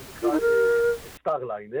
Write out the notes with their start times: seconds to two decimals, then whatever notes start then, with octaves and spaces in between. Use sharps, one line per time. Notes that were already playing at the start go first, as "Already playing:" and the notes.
0.22 F4
0.31 D#4
0.41 A#4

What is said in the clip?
נקרא סטארליינר,